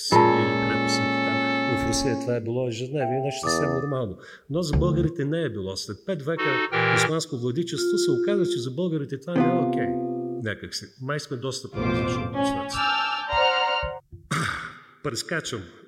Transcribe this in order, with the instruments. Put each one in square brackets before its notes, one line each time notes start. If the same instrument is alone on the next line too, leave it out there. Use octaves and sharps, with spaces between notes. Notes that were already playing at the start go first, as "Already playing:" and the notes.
[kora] A#2 G#3 [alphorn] C#4 [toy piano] F4 A5 [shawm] A4
[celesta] E5 G5
[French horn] E2 [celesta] D6 D#6 A6
[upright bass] D2
[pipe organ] D#4 F#4 A4
A#2 E3 G4 A#4 G5 F6
[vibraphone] F4
[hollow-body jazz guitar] C3 B3 F4
[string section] A1 F2 B2 F4 C5 D6
C#4
G#5 A5 D6 E6 F6 G6
C5 D5 F#5 A#5 C6 F6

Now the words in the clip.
се бие или крепостните там. В Русия това е било ежедневие, нещо съвсем нормално. Но за българите не е било. След 5 века османско владичество се оказа, че за българите това не е окей. Okay. Някак си. Май сме доста по-различни от руснаците. Прескачам